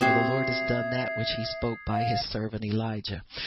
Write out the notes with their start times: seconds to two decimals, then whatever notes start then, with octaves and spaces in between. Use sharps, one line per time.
0.01 C4 F#4 G4 E5 D#6 G#6 C7
1.92 F5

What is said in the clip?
For the Lord has done that which He spoke by His servant Elijah.